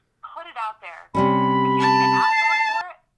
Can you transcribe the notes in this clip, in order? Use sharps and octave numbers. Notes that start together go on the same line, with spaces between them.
C3 G3 C#4 B5
A5
C7